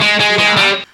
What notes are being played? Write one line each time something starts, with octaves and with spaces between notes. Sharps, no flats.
G#3
G#3
G#3
G3